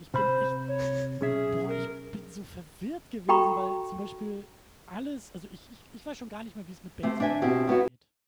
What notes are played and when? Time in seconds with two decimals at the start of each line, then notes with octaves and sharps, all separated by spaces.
0.14 C3 C5 B5
0.68 C#5
1.21 B1 C#4 G#4 E5
1.68 A#4
3.29 F#4 A4 G5 A#5 B5 C#6
7.03 C3 A3 C4
7.20 D4 C5 E5 G#5
7.42 B2 C4 E4 G4
7.67 F#3 B3 E4 F#4